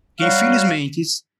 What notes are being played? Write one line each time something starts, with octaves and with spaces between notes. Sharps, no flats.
F#3 G3 F#4 F5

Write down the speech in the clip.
Que infelizmente